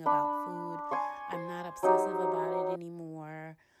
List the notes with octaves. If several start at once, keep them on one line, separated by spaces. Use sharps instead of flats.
D4 B5
G#5 C6 C#6
C5
F#3 D#4 G4